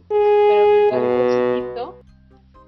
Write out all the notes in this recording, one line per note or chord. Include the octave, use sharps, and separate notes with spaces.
G#4
B2